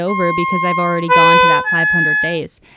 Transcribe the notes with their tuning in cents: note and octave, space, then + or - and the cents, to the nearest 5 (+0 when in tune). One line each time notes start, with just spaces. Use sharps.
C6 +30
B4 +35
G#5 +45